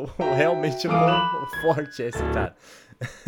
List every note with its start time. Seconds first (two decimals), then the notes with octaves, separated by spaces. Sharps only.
0.20 F#4 E5 G5 A#5
0.88 E3 A4 F5 D6 D#6 D7
1.06 B5 D6 F#6 E7 F#7
1.53 G#6
2.13 D1 A4 A6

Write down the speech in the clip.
o- realmente o quão forte é esse cara.